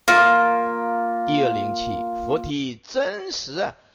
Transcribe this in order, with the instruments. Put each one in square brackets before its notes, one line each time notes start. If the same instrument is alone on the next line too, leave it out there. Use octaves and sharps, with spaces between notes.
[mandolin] A#3 [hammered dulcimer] F4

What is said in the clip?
一二灵气，佛体真实啊！